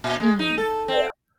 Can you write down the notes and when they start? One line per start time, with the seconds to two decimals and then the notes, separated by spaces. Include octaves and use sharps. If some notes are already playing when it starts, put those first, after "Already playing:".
0.04 A#2
0.20 G#3
0.39 D#4
0.58 A4
0.88 C4